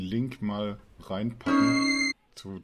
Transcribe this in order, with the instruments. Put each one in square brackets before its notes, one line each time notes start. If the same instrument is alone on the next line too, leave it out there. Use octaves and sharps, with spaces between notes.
[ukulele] C#4 D#4 C#5 [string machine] C7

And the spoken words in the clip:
Link mal reinpacken zu,